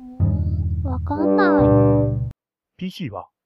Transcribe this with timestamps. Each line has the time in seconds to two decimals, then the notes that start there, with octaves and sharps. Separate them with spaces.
0.20 E1 G2 D#3
1.17 G2
1.59 C#2 A#2